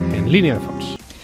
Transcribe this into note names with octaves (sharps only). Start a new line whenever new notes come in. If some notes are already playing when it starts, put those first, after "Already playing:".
Already playing: F2 E3 G3
E2 C3 G3 C#4 F4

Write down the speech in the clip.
en línia de fons.